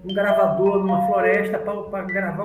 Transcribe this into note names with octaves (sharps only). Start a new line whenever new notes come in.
G7
E5
A#5
F5
A4
B6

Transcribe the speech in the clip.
um gravador numa floresta para gravar